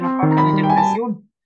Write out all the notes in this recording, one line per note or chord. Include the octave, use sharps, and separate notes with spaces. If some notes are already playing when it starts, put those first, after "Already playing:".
Already playing: C4 C6
D#3
A#5
B5
G3
G5
G#5
A5